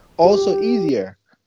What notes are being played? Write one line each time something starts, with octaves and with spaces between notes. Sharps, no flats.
G4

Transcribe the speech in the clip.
also easier